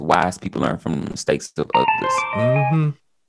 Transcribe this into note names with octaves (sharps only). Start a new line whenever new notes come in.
A#5
A5
C5
D6
D#5
G#5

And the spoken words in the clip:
Wise people learn from the mistakes of others. Mm-hmm.